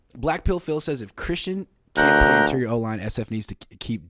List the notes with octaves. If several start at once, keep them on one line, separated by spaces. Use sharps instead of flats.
D2 A#4 A#5 F#6 G6